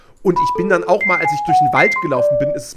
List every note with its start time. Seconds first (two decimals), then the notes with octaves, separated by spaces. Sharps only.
0.36 B5
0.55 A4
1.01 C7
1.25 G#5
1.49 F#5
1.77 C7
1.96 C6
2.17 D5